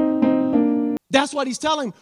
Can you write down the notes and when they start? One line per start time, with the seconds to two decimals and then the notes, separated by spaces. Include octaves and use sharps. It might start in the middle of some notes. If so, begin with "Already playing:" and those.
Already playing: C4 D#4
0.22 C4 D#4
0.53 A#3 D4